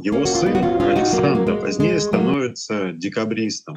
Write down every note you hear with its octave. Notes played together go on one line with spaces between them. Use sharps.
A#3 C#4
F#4
F4
B3 D#4
F#4
C#4 F4
C#4 F4
D#4 F#4
F#3 A#3
A#3
G#3
G#3
F#3 A#3